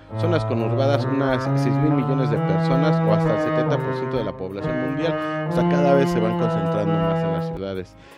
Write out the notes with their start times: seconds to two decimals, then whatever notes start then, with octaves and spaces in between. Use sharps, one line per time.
0.11 A2
0.56 A#2
1.01 C3
1.45 C#3
1.90 D3
2.35 E3
3.25 D#3
3.70 C3
4.60 D#3
5.05 D#3
5.50 F3
6.39 E3
6.84 E3